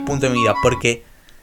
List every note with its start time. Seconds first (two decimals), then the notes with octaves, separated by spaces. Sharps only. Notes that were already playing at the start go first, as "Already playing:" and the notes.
Already playing: C#4
0.36 C#6
0.54 B5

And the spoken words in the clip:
punto de mi vida, porque